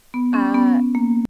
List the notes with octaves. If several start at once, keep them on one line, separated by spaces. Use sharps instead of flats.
B3
C#4
B3
A#3